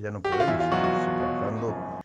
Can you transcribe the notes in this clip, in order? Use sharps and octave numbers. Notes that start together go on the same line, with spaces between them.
G4
F#4
F4
E2 E4
F4
B2 F#3 F#4
F#4
E2
B2 F#3
G#1
F#2 C#3 F3